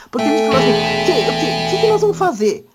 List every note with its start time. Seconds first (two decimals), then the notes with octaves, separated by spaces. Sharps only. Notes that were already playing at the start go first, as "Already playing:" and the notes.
0.19 A3 A4 E5 G5 G#5
0.52 E1 B2 B3